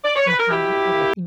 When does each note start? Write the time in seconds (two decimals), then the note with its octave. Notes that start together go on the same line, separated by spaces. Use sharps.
0.04 D5
0.16 C#5
0.27 B4
0.38 A#4
0.50 B2 E4 G4
0.92 A#3